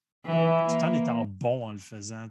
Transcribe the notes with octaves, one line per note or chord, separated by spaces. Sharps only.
E3
A#3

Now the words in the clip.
tout en étant bon en le faisant.